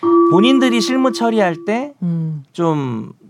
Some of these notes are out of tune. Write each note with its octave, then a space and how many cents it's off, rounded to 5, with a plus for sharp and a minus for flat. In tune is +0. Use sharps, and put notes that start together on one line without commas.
F4 -45 D6 -35